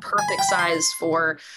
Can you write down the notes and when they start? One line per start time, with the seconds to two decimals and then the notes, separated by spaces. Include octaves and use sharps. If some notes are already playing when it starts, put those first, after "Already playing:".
0.18 G#5
0.29 B5
0.39 G5
0.49 B5
0.59 C6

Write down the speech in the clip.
perfect size for